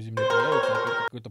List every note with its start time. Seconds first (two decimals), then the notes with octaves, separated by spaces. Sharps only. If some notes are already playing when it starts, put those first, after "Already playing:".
0.17 C5
0.30 A#4
0.40 C5
0.52 C#5
0.63 C5
0.75 A#4
0.87 A#4